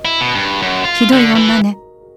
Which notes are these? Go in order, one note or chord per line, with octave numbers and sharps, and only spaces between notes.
E4
B2
G2
F#2
F4
D3
E3